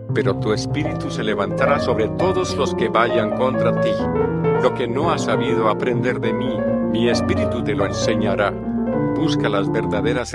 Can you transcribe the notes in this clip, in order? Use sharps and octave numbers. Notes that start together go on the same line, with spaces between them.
C3
C2
C2
C2
C2
E3 D5
E3
C#3
G#3
E3
C5
D#2 C#5
D5
F#2 D#5
D#3
F#3
F#2 D5
F#2
F#3
F3
G#3
F3
A2 D#5
A2
D5
A2
E3 C#5
A3
C#5
A3
E2 B4
C#3 A4
A#4
E3
C#2 A4
A3 A#4
A4
A3
F#3
C#2
B2
C3 A#4
F3 A4
F3 A#4
G#3
C3
G#3
A3 B4
A3
C5
A#2 C#5
A#2 C5
F3
A#2
D#5
F#2 D5
F#2
D#5
A3
D3
F#2
D5
A3
C#5
A#2 C5
F#3
F#3
A3
A#2
A3
C5
D3 B4
D3
D3
G#3
D3
F3
F2
D3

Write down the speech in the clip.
pero tu espíritu se levantará sobre todos los que vayan contra ti. Lo que no has sabido aprender de mí, mi espíritu te lo enseñará. Busca las verdaderas